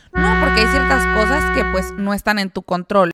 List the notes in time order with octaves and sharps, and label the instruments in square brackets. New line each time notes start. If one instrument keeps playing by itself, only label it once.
[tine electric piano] B1 F3 [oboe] F#4